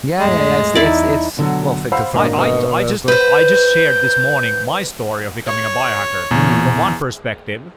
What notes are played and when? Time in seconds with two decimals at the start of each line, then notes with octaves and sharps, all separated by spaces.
0.20 F2 A2 G#3
0.75 E2 D#4 E4 D5
1.37 B2 D3 F#3
1.92 C5 F5 F#5 B5 E6
2.14 G#1 A#3 D4 D#5
3.08 B4 C5 G6
5.46 C#5
6.31 E2 A#2 E3